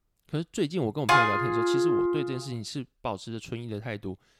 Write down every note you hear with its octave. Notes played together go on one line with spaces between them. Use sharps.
F4 G#4 G#5